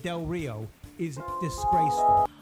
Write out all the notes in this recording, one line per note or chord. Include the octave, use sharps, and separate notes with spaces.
F4 C5
G#4
B3
D#5 E5 G#5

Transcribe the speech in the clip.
Del Rio is disgraceful.